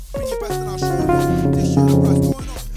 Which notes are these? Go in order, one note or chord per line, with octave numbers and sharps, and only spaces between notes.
C#5
C5
A#4
G#4
C#3 F#4
F2
C#3 F#4
F4
F2 D#4
C#3 F4
F2
C#3
F2
C#3
F2
C#3